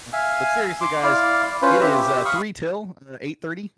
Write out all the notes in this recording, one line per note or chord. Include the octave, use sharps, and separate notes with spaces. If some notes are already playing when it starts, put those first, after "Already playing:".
E5 F5 G#5
C6 D6
E4 D5 F5
C#4 F4 B4 C5
G4 E5
F5 B5 C#6 D#6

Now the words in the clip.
Uh, but seriously, guys, it is uh, three till uh, eight thirty.